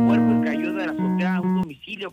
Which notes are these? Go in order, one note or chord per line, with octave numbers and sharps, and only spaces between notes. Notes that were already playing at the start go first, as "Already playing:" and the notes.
Already playing: A#2 A#3
D#4
D#4
F#3
F#3